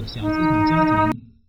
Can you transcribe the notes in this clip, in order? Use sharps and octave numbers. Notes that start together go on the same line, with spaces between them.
D#4